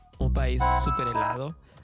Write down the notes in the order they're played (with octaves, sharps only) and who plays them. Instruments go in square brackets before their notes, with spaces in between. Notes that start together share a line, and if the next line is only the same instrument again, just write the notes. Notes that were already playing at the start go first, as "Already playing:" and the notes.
[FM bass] B1
[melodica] C4 E4 F#5
E6
D#4 E4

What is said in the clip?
un país súper helado,